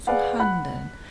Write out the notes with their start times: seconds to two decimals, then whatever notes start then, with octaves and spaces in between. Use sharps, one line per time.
0.07 G#4 B4 D5 F5 F#5
0.39 F#5 B5 F#6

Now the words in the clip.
zu handeln.